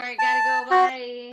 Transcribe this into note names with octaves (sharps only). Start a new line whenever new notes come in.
A5
F#4